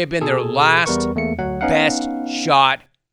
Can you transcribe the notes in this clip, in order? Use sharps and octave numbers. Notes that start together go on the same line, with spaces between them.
B2 G#4 A4
E2 G3 B3 A#4 B4 C#6
E2 A3 A#3 C#7
D2 F#3 F#5
B3 C#4 D#4 F5 F#5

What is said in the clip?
have been their last best shot